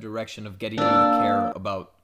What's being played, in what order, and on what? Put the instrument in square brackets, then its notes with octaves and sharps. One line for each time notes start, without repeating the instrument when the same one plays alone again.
[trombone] A#3 [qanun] D4 D5 [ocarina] E6